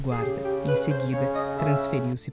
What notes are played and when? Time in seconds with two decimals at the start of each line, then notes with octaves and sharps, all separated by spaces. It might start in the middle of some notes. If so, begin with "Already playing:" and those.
0.11 G#4
0.21 C#3 G4
0.44 G4
0.68 B4
0.90 C5
1.12 C#3 C#5
1.35 D#5
1.58 C#3 E5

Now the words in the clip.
guarda. Em seguida, transferiu-se